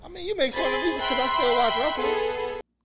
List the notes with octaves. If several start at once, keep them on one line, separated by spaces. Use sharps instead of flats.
G#4 C5 B5 A6
E5 G5 B5 C6 F#6
B3 G#4 A4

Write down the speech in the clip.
I mean, you make fun of me because I still watch wrestling.